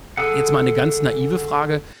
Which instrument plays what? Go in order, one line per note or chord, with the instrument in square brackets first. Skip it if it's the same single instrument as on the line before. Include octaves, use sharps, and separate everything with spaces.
[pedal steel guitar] D3 G#4 A4 F#5